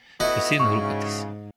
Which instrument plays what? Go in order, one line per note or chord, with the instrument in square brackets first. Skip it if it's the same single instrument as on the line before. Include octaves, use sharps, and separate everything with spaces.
[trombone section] C#2 A3 B3 [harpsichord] E4 F#4 D#5
[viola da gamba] G#2 [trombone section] C#3 [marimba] C#6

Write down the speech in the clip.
постійно рухатись.